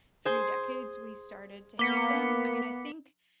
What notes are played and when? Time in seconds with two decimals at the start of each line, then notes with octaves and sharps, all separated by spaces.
0.25 G#4 C5
1.79 A#3 B3 D6 B6 C#7